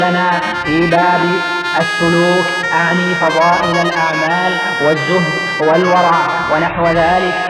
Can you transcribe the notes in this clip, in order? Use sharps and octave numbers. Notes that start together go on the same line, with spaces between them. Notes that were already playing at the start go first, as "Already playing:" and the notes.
Already playing: F4
D#4
D#4
F4
G4
G4
D#4
F4
F4
G#4
A#4
C5
C#5
C#5
D#5
C#5
D#5
C5
C#5
C#5
A#4
G4
G#4
C5
C#5
C5
F4
F4
G4
G#4